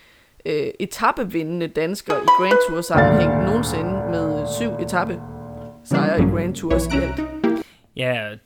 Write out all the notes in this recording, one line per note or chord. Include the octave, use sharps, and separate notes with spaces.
G#4
B5
B4
D#1 G#1 D2 A4 F5 A6
C#3 E3 G3 A#3 D4
A#1 G2 C#3 F#3 A#3 C#4
B1 E3 C#5
C2 C#4 E5 A#5 F#6 D7
D#4
A#3 E4 G4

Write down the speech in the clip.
øh, etappevindende dansker i Grand Tour sammenhæng nogensinde med øh, syv etappe sejre i Grand Tours i alt. Ja,